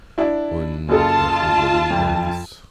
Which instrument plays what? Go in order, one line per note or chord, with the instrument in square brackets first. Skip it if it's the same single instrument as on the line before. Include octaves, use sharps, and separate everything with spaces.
[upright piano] D4 E4
[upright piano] F#1 A4 [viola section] F4 A5
[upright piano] F2